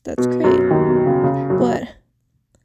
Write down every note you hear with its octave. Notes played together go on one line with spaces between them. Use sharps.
B2
F#2 F#3
D#2 D#3
B2
C#3
C#3
F#2 F#3